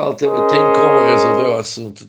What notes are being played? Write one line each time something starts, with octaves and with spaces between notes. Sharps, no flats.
C#4 G#4 A#4 C5 C#5 D#5